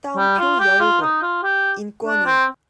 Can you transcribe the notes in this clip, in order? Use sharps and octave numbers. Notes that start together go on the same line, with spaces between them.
G3
F4
G4
F4
D#4
F4
G4
D4
C4